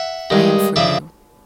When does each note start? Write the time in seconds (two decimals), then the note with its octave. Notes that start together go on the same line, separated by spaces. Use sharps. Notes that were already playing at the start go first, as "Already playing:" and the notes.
Already playing: E5 F#5
0.30 G2 D#3 G#3
0.76 C#3 F3 D5 E5